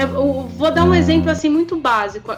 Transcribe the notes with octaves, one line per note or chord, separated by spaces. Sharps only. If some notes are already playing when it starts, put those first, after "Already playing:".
Already playing: F2
F2